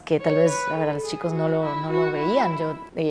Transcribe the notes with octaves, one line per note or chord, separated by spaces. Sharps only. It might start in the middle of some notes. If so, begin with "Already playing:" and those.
C#5
B4
A4
G#4
F#4
E4
F#4
E4